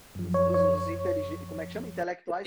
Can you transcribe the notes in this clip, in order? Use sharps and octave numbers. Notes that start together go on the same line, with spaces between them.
F#2 F3
C#5
C#5